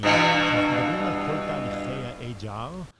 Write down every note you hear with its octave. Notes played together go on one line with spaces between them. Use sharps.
G2 B2 E3